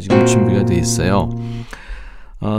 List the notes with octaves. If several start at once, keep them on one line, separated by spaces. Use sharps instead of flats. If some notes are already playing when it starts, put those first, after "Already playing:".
A#2 C4 F#4